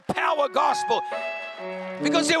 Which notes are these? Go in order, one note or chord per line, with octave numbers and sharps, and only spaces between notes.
F#4
G#5
E5
F#3
D3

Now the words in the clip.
power gospel. Because there